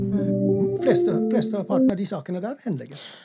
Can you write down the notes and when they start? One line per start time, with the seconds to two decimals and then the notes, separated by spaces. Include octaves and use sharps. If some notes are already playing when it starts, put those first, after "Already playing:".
Already playing: B2 G3
0.18 D4
0.48 G4
0.79 F4
1.10 A3
1.71 C4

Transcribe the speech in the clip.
Mm. Fleste, flesteparten av de sakene der henlegges.